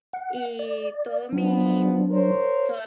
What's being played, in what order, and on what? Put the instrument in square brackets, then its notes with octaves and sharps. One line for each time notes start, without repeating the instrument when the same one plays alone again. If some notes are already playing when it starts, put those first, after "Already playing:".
[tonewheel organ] F#5
D5
[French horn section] F3 B3 [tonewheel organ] F#3 D4
[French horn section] A#4 C5 C#5